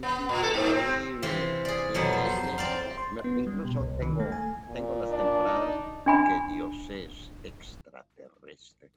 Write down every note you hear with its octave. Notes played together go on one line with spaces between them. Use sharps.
B3
A#2
A4
G#2
C4
C3 E3 C4 F4
G#4 D5
F2 B2 F#3 B3
C5
C4 D5 F5
C6
B3
G3
B2
C2
D#3
A3
G#5
A#2
D4
D#4
D4 G#5 B5